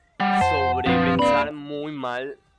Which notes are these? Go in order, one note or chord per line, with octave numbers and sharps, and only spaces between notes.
G3 F#5
F2 C5 A5
A#1 F#2 F3 C4 D4 B4
D1 A#3 D4 D5 F5 B5